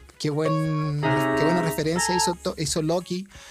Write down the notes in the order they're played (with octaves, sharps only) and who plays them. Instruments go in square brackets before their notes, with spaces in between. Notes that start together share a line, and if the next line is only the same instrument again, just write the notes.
[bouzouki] C#5
[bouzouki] C3 C#4 G#4 [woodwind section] D#4 E5 A#5
[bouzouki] A4 [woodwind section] G#5 A#5